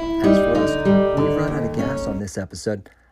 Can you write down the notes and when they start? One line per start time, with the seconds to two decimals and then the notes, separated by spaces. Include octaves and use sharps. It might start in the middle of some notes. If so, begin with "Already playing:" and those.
Already playing: E4
0.24 G3 D#4
0.55 D3 D#4
0.85 G3
1.17 D3
1.48 D#2
1.79 C#4